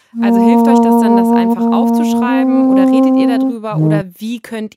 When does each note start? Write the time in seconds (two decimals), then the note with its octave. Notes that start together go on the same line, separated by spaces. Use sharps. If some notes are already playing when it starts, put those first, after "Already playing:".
0.14 A#3
1.57 A#3
2.28 C4
3.71 D#3